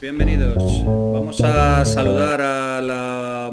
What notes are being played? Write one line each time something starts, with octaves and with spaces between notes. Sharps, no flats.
F#1
F#2
A1
A2
A#2
D2
A2
G2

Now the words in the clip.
Bienvenidos. Vamos a saludar a la...